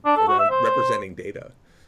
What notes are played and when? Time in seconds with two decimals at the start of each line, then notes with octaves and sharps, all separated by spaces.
0.05 D4
0.16 A4
0.28 F#4
0.39 E5
0.51 C5